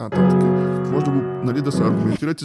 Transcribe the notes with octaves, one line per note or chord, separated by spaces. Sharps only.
F#2 C#3 F#3 B3 G#4
F#4
F#2 E3 G#3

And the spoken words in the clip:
нататък. Може да го, нали, да се аргументирате